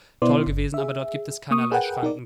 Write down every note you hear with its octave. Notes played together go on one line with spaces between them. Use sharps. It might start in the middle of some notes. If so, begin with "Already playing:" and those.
B2 B3 E4 C5 D5 C6
G1
G#4 E5
A#3 C#6 D#6
G#4 A#4 B4 F#5 G5
D#4 A#4 D5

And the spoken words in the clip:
toll gewesen, aber dort gibt es keinerlei Schranken.